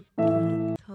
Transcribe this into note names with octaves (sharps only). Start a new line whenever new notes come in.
A2 E3 A3 E5